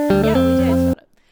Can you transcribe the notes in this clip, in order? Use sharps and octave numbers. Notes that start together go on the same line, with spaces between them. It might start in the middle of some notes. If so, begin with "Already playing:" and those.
Already playing: D4
D2 G3
A3
F2 C4
F2